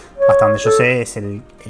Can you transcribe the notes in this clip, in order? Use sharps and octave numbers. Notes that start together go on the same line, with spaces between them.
C#5
A4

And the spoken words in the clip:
hasta donde yo sé, es el,